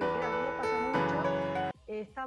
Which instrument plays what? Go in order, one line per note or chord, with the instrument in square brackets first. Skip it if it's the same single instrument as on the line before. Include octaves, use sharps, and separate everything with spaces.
[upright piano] E2 E3 B4
A4
B4
A4
F#2 C#3 E3 B4
C#5
F#5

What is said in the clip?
que quieras, no pasa mucho. Está